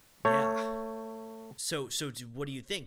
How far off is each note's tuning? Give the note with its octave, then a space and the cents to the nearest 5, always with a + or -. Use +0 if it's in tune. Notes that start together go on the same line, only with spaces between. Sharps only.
A3 +25 C#5 +0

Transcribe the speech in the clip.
Yeah. So, so do, what do you think?